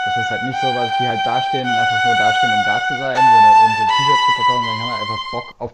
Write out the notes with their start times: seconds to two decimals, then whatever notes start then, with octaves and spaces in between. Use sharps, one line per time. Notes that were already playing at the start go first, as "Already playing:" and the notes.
Already playing: F#5
0.53 G5
0.91 G5
1.65 F#5
3.15 A5
3.89 B5
4.65 C6